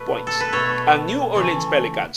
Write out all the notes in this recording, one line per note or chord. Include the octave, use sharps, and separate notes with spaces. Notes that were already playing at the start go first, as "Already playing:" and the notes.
Already playing: B2 A3 B4
A4
B4
B2 A3 A4 C#5
C#3 E3 A3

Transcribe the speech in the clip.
points. Ang New Orleans Pelicans,